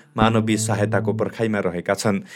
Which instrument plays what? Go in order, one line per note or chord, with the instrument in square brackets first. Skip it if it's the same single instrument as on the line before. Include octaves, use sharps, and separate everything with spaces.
[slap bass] A2 A3